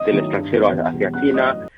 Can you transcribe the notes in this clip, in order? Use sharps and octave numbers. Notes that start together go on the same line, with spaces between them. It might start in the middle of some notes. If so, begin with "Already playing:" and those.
Already playing: D#5 D#6
D#3 F#3 A3 E4
G2
E3 B3
E2
B2 G3
F#2 F#5 F#6
F#3 A3 E4 D#5 D#6